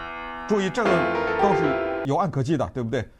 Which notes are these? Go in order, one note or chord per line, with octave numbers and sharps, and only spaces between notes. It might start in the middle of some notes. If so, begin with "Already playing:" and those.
Already playing: E2
F2 E3 A3 F4
A#4
A4
G4
F4
E4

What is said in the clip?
注意，这个都是有案可稽的，对不对？